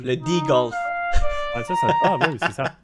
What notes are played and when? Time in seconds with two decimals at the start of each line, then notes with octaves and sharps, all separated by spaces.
0.20 D#4
0.72 F5
1.21 D5
1.68 A#5